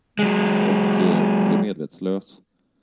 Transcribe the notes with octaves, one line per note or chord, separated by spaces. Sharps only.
F#3 G#3